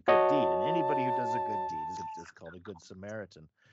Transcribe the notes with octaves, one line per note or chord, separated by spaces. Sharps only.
F#4 C#5 D#5 A5